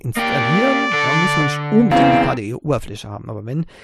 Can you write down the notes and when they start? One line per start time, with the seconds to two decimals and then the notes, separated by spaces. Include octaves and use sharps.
0.17 A#3 G4 D5
0.93 D3 A4
1.91 E2 C#3 E3 C4 F5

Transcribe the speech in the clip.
installieren. Ja, muss man nicht unbedingt die KDE-Oberfläche haben, aber wenn,